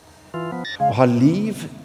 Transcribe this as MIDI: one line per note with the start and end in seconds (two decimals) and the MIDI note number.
0.34 0.51 52
0.34 0.51 65
0.52 0.64 53
0.52 0.64 59
0.65 0.75 93
0.65 0.75 94
0.80 0.92 49
0.80 0.92 56
0.80 0.88 77